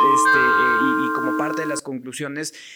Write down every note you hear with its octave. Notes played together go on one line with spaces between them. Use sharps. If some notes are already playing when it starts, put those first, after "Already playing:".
Already playing: D#4 A4 C6 D6
G6
A4 F6
D#4
D#4